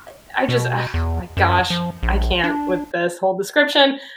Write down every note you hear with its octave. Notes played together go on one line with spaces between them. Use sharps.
B2
E2
F#2
F3
A#1
D4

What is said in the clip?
I I just, oh my gosh, I can't with this whole description.